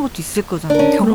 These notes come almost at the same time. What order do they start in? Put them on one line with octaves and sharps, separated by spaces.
D4 A#4 C#4